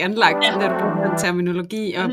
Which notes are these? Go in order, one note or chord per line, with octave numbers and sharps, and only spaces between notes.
G3 B3 D4
F#3 A3 C4 F#4
E3 G3 D4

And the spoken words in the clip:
anlagt, ja. Da du brugte den terminologi, og Mhm.